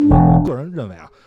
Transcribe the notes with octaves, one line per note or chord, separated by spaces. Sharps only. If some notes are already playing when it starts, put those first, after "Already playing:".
Already playing: D4
E1